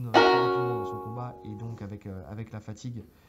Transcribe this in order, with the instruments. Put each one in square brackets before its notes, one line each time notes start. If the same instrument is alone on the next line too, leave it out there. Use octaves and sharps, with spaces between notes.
[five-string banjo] C#4 F#4 A#4